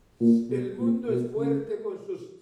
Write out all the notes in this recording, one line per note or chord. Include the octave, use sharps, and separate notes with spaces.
A#2
B2
A#2
B2
C#3